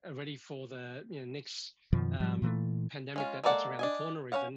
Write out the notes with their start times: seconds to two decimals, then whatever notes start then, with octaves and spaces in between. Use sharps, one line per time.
1.93 F#2 B2 D#3 F3
2.20 G#2 F3 G3
2.42 A#2 E3 G3 A3
3.16 G#3 C#4 F4
3.44 G#3 A#3 A4 D5 F#5
3.79 D4 D#5 G#5
4.32 C#4 D#4 C#5 F5 F#5